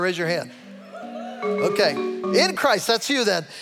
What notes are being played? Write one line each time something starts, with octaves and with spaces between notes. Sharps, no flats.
B3 D4
G3
A#3 D4
G3 G#4
G#4
G4
A#3 D4
F#4
G3 F#4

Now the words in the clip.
Raise your hand. Okay. In Christ, that's you then.